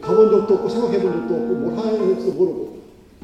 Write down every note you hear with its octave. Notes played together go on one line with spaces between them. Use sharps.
A4
A#2
A#2
C5